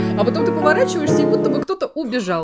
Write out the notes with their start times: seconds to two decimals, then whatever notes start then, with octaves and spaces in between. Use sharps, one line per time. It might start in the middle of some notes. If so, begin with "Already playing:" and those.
Already playing: A2 F#3 A3
0.39 A#4
0.62 F#4
1.07 D3 F3 G#3 D#4
1.42 D4